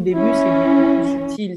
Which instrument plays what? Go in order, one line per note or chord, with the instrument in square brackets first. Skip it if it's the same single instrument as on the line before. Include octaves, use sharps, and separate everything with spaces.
[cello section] E3 C#4 [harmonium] E4